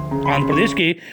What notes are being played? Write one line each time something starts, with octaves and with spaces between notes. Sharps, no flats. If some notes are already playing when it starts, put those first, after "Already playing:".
Already playing: D2 F3 C6
C#3 A#5
B5
C6
C#3
C#6